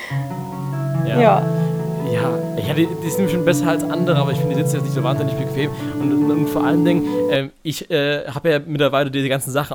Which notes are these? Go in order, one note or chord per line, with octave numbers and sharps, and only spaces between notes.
C#3
F#3
C#4
E4
E3
A3
E4
E3
F#3
B3
E4
F#3
A2
F#3
B3
D4
C#3
E3
A3
C#3
B2
G3
C#4
E4
A2
F#3
A3
D4
F#3
A3
D4
F#3
F#3
B3